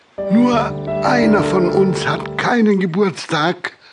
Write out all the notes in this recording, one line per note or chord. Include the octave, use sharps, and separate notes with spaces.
G3 D5
D3
D2
D2
G3 E5
D3 D5
D2 A#4
D2 A4
G3
D3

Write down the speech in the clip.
Nur einer von uns hat keinen Geburtstag,